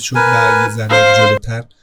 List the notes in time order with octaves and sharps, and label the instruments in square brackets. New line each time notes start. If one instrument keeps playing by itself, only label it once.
[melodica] A#4 B4 G#5
[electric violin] C5 [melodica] F5